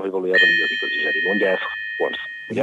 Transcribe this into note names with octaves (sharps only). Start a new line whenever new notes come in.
A6 A#6 D#7 G7